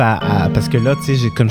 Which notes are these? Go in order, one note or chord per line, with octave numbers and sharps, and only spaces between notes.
D#3 F#3 A#3 G#4
C#6